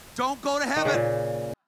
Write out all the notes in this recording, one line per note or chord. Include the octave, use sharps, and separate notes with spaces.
D#3
C#3
A#2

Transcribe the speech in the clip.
Don't go to heaven